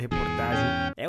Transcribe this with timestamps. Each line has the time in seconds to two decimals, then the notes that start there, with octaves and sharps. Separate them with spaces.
0.11 E2 G#2 B2 G#4
0.52 C#4 G5